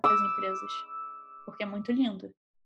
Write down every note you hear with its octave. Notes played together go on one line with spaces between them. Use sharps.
D6 E6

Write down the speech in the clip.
para as empresas? Porque é muito lindo.